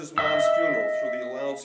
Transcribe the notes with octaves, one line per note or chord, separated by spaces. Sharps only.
D#5 E5 E6